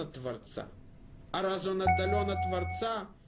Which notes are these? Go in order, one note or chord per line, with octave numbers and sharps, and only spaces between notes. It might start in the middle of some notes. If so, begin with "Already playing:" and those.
F2 F#5 C#7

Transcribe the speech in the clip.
от Творца. А раз он отдален от Творца,